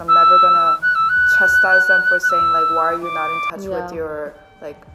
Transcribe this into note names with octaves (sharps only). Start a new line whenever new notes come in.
E6
F#6
E6
F#6
F#6
E6
D6